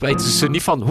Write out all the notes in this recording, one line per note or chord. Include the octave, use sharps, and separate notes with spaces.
A1 G#2 F3 D#6
D3 F3 D6